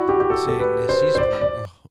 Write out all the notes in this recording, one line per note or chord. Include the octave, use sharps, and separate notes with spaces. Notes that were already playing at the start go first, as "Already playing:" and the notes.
Already playing: E4 F#4 D5
G4
G4
A4
A4
B4
C5
C5
D5
D5